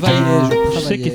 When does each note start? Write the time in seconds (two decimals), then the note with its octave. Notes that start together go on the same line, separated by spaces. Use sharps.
0.06 C3
0.51 A#4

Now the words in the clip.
travaillais, je Je sais que travaillais.